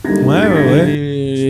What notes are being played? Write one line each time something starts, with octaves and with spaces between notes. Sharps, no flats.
D3 G3 A#3 D#4 G#6 A#6
A6 B6
G#6 A#6